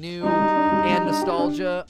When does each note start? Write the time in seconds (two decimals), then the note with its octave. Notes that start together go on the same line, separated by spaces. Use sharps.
0.23 G3 D#4
0.40 G3
0.56 D4
0.72 G3
0.89 G3
1.05 D4
1.22 G4
1.38 D4